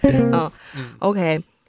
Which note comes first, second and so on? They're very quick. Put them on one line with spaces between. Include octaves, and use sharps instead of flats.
C#4 C3 C4 A#3